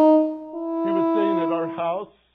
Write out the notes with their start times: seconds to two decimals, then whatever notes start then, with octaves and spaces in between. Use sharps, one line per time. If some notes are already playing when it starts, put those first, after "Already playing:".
Already playing: D#4
0.55 E4